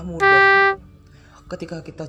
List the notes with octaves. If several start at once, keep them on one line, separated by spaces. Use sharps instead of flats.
G4